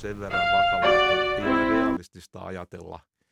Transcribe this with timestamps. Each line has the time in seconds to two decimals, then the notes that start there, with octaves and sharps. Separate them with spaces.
0.32 F5
0.82 F#4 D5
1.41 C4 E4